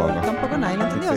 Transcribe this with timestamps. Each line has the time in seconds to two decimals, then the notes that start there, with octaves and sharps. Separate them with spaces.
0.08 D4 G5
0.22 G#3 F#5
0.37 A2
0.52 E3
0.66 C#4
0.80 F3 E5